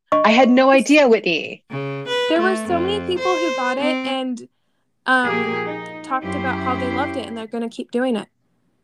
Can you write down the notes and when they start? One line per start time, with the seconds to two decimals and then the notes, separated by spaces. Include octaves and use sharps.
0.12 D#5 C#6
1.70 C#3
2.08 B4
2.39 A3
2.68 F2
3.18 C5
3.79 C4
5.23 A#2 F3 A#3 G4 G#4
5.65 D#4
6.23 F#2 C#4 E4 G4 C5